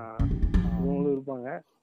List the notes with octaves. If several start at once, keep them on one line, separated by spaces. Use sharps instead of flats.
C#3
D#3
E3
F3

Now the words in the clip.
இவங்களும் இருப்பாங்க.